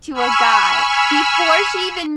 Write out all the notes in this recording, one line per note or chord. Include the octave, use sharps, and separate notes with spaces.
G#5 B5 C#6 E6 F6